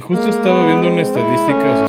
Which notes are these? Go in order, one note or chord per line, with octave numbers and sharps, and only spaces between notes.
G#3 A#3
B3
C4
E4
A3 C#4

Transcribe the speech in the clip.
justo estaba viendo una estadística, o sea,